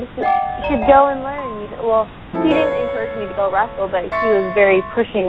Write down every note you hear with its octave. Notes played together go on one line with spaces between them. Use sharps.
D#5 F#5 G5 A5 D6
D5 A#5
E5 F#5 A5 B5
C6
F3 C4 E4 A4
A4 B4 C#5 F5
E5 C6 C#6 A6 C#7